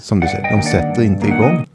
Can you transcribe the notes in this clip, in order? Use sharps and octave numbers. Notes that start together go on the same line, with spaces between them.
G2 D5 F#5
D#5 G5
D#3 F#3 A#3 D4
D5 F#5
G2
D#3 F#3 A#3 D4
F#5
D#5